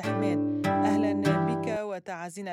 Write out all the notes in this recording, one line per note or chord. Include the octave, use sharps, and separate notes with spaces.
A2 A3 D4 G4
G2 G3 E4
E3 G3 E4 G4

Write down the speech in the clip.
حميد أهلا بك وتعازينا